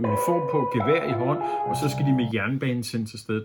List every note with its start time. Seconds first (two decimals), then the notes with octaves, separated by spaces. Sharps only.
0.04 B4
0.49 B4
0.80 E5
1.11 F4
1.41 G#4
1.66 C2